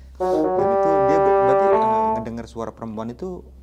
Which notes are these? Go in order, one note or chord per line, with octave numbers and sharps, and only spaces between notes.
F#3
D#3
F#3
G3
A3